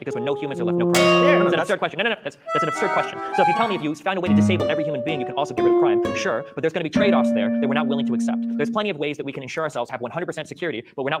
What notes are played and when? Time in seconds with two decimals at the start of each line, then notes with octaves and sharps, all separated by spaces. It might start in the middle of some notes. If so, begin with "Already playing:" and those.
0.10 G#4
0.53 F3
0.95 C#5 D#5
2.47 E5
2.75 D#4 G4 E5 F#5
3.14 E4 G4
3.32 G5 G#5
3.54 A3 A#3 C#6
4.26 G#2
4.60 D5
5.08 F#4
5.58 F4
6.05 C#5
6.96 A#3 D5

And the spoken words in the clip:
because when no humans are left, no crime is left. There, that's no, an absurd question. No, no, no. That's, that's an absurd question. So if you tell me if you found a way to disable every human being, you can also get rid of crime, sure, but there's going to be trade-offs there that we're not willing to accept. There's plenty of ways that we can ensure ourselves have 100% security, but we're not